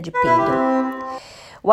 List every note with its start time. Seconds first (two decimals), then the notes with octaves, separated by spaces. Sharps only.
0.14 B4
0.26 E4
0.38 G4
0.50 C4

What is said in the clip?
de Pedro. O